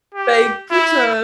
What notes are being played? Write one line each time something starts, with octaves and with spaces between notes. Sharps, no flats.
G4
E4